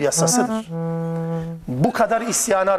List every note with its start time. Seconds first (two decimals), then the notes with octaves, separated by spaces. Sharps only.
0.17 E3
0.32 B3
0.47 A3
0.63 E3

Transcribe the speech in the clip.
yasasıdır. Bu kadar isyana